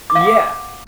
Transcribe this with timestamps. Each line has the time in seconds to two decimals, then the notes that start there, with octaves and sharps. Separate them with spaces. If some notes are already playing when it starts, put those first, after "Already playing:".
0.10 D6
0.15 F5
0.21 F#5
0.27 D6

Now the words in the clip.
yeah,